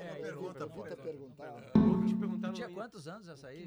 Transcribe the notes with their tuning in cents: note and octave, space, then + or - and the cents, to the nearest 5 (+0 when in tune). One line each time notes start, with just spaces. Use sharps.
F#3 +0 A3 +0